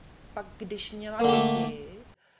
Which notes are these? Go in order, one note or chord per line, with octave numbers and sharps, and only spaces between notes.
D3 A3 A#3 G4